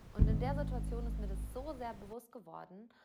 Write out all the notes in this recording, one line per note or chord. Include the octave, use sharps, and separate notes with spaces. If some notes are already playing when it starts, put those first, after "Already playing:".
G#1 D#3